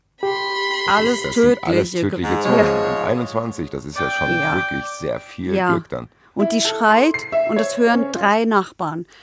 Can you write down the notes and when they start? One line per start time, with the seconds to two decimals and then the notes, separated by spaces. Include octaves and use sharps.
0.23 G4 B5 C6
2.22 G#2
2.44 G#2 F3 G#3 C#5
3.94 D5 G5
6.40 E4
6.65 A4
6.90 C6
7.14 C7
7.32 E5
7.56 C#5
7.94 C#4
8.15 F4